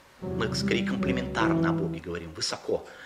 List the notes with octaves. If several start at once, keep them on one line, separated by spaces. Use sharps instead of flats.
E2 C3 F#3
G3
C#2 B2 F#3
E3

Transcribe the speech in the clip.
Мы скорее комплементарно о Боге говорим, высоко.